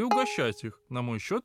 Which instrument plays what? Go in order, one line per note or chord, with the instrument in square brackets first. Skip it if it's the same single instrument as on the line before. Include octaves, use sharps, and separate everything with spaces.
[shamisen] G#4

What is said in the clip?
угощать их на мой счет